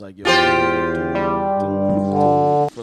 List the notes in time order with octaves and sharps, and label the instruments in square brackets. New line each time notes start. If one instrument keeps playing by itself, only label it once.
[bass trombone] E2 [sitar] F4 G4 C5
[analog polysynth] G3
[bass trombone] G2
[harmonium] D3